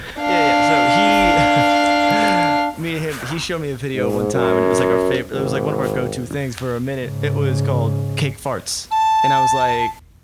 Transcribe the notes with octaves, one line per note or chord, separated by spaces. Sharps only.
D4 F5
G#2
F#2
G#1
G#2 C#3
A5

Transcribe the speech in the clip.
Yeah, yeah. So he, me and him, he showed me a video one time, and it was like our favorite. It was like one of our go-to things for a minute. It was called cake farts, and I was like,